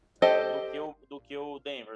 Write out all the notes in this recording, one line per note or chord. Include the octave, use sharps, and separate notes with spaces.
G4 A4 C5 D#5